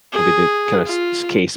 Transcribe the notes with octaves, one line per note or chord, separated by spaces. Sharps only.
G#4
F4